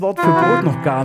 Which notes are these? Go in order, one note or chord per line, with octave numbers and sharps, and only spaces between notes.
F4
E3 E4
F#4
C3 F4